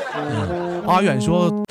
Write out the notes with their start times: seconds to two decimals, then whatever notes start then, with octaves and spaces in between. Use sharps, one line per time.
0.15 D3
0.48 F3
0.82 G#3